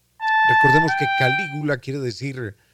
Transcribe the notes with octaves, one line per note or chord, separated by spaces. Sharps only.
A5
G5